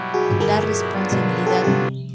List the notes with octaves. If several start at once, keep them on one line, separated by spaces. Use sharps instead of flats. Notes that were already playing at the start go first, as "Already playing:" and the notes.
Already playing: B2 F#3 B3 E4 G4
F#4 G#4
G#4 A#4
D3 F#3 B3 D4 F4
G4 A4
G4 A4